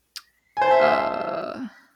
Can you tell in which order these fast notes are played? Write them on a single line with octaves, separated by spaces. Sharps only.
G#5 C5 A5 E5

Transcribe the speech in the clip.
呃，